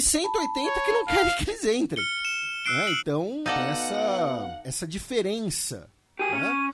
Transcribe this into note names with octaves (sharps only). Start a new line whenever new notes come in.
A5 B5
C#5
F5
F6 C#7 G7
E7
E6 F#6 C7 D7 G7
F#7
B2 B3 D#4 A4 D5 F5 F#5
G4 G#4 D#7
C#4